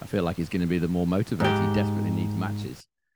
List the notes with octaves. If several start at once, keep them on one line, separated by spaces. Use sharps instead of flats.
G#2 G4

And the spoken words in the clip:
I feel like he's going to be the more motivated. He desperately needs matches.